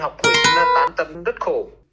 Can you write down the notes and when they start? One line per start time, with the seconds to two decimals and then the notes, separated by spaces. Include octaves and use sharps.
0.24 A#4
0.34 C6
0.44 B4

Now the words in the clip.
học buổi sinh là tán tâm rất khổ.